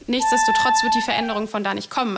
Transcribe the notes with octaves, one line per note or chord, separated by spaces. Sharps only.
A5
G#5
G5